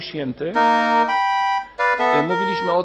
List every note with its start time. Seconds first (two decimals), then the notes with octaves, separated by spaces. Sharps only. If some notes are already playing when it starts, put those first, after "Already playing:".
0.55 A#3 D#4 A#4
1.08 G5 B5
1.79 B4 D5 F5
1.99 B3 A4 E5
2.30 A#4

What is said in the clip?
Świętym. Mówiliśmy o